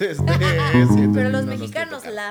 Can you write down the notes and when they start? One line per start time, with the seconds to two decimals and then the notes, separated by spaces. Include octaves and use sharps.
0.19 F#1
0.74 B2
0.89 G#2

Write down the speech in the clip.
este, sí, entonces Pero los no nos mexicanos la